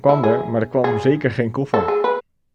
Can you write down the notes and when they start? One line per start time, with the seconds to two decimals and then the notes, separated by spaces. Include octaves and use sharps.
0.09 E4
0.23 G#4
0.84 G#4
1.74 A4
1.88 G#4
2.04 B4